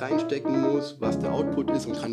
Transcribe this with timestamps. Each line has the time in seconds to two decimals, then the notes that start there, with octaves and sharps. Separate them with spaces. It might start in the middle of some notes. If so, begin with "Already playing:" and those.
Already playing: A#2
0.11 D#4
0.16 E4
0.45 D#4
0.54 E4
0.63 D#4
0.74 D4
1.03 E2 C#3 F3 G#3 C#4
1.24 C#4
1.37 C#4
1.47 D4
1.68 D#4
1.90 D4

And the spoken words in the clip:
reinstecken muss, was der Output ist und kann